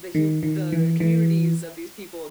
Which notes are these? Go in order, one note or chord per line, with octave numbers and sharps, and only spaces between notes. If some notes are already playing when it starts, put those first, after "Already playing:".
D#3
D#3
E3
E3